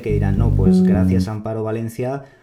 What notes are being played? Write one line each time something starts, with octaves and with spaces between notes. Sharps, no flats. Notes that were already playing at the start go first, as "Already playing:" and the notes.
G1
G1
F#3
F#2